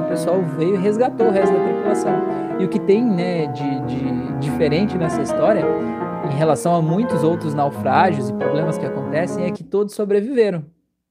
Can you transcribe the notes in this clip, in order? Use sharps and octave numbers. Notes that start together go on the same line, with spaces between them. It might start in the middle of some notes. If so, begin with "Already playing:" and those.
Already playing: C3 D#4 F4
E3
C3
E3
C3
C3
G3 E4 F#4
G#4
G3 F4 G4
A#3
A#3 E4 F#4
G3 E4 F#4
D3 E4
A#3 E4
F3
D3
A#3
D3
D3
E2
E2
C#3
E2
C#3
F#3
F4
A#2 E4
D#4
A3
E4
F3
G#4 A#4
A#2
F3
F3
A#3
F3
F3
C5
A2 A4 B4
A2
A2
G#2
G#3
G#3
G#3 B4 C#5
F3
G#3
C#3
G#3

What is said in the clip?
o pessoal veio e resgatou o resto da tripulação. E o que tem né, de, de diferente nessa história, em relação a muitos outros naufrágios e problemas que acontecem, é que todos sobreviveram.